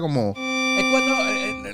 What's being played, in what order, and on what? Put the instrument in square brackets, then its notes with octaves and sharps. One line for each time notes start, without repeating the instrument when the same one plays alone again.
[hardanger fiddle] C4 D6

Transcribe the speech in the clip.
como... Es cuando eh, eh,